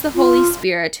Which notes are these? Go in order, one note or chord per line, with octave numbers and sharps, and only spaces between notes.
F4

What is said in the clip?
the Holy Spirit,